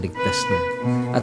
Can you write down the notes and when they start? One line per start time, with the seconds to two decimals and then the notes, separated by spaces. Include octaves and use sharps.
0.16 B4
0.81 B2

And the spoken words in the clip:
ligtas na. At